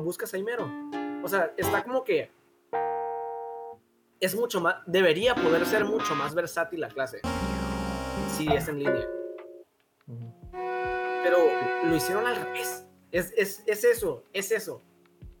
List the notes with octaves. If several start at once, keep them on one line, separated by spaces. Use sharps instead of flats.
D4
D4 F4 G#4
B2 E4 G4 G#4 C5 A#5
A#4 F5 G5 A#5
F#2 F3 B3 C4 D4 D#4 F4 F#4
B2 G#3 D#6
E2 A#3 C4 C#4 A#4
C2 F#3 G#3
D2 G3
E1 A1 D#2 F5
F4 F#4 G#4 C5 C#5 D#5
F#4 B4